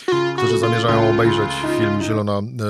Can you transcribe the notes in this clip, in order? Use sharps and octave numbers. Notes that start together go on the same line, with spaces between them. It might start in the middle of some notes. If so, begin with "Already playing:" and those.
F#4
C#3 F4
F#4
A3
F4
C#2 F4
C#3
D#4
D#4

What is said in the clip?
którzy zamierzają obejrzeć film Zielona e,